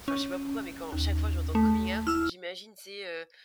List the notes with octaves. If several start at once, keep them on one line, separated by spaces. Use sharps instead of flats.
C#4
D#2
A3
E4 E6 F6